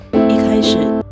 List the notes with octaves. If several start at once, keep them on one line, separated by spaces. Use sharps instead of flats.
A3 C4 E4
A3 C4 E4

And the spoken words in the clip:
一开始，